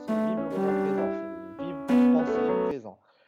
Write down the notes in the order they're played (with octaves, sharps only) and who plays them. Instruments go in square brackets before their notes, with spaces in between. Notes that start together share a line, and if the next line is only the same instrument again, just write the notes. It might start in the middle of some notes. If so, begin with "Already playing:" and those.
Already playing: [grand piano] B3 D4
[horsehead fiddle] A3
[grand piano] C#4
[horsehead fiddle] G3
[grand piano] D4
E4
C#4
[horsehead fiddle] B3 [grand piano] C#4
[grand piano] B3
A3
B3
F#3